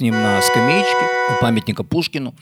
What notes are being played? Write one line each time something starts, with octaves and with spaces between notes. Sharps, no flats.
F#4 B4 B5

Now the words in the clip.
ним на скамеечке у памятника Пушкину